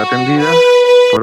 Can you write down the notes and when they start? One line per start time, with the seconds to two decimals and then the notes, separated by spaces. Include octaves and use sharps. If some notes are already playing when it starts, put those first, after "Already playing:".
Already playing: F#4
0.38 B4
0.86 B4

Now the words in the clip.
atendidas, por